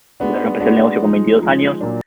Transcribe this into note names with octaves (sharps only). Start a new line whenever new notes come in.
G#3 B3 D4 F#4
G#3 B3 D4 F#4
F3 G#3 D#4
F3 G#3 D#4
A#2 F#3 A#3 D4